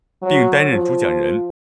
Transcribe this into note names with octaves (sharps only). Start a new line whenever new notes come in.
F#3
F3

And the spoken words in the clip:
并担任主讲人。